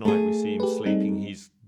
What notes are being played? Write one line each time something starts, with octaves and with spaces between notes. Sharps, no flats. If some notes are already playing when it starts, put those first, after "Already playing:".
A3 G#4
G4 B4
G3 C4 D#4